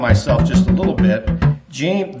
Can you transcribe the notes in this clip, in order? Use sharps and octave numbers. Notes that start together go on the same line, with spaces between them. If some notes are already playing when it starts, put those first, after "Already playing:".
G2
D3
E3
F#3
F#3
G3
F#3
E3
D3